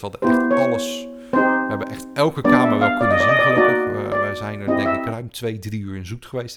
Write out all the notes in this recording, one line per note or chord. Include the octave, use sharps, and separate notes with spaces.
B3 E4 G4 C5
C#5
C4 D#4 G4 C5
G3 B3 D4 D5
E5
F5
D5
D#5
D5
D#5
D5
D#5
A#3 D#4 F#4 D5
D5
C4 E4 G4 D#5
E5